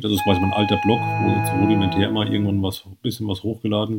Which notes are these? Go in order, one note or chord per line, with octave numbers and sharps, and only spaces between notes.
G#5
A2 E3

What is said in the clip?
Das ist quasi mein alter Blog, wo jetzt rudimentär mal irgendwann was bisschen was hochgeladen